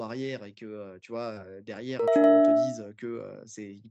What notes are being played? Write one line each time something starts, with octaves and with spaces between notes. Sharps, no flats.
A#4
E5
D4
E5